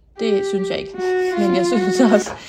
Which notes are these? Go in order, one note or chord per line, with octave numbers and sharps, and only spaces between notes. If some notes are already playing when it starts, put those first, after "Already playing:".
G4
F#4
F4
F#4